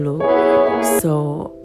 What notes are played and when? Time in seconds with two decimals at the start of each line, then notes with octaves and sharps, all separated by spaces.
0.20 F#3 B3 E4 G#4 C#5
0.36 B4
0.50 C#5
0.66 A#3 E4 G#4 C#5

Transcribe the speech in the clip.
look so